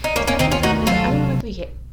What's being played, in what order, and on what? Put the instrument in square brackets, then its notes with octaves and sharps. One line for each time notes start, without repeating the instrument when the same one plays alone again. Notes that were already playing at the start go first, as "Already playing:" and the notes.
[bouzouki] D#4
[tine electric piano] D#2 [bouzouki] A#3 C#4
[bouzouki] A#3 C#4
[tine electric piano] D#3 [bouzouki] C4 D#4
[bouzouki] C#4 F4
[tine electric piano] A3 [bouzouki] D#4 F#4
[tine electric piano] F#3 [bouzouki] F4 A4
[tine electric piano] C3